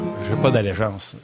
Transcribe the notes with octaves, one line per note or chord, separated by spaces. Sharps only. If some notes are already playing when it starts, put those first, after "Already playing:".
Already playing: F3 G#3
D#3 F#3 C4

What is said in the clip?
je n'ai pas d'allégeance.